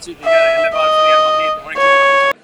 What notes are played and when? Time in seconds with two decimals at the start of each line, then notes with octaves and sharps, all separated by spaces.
0.25 E5
0.75 D#5
1.77 C#5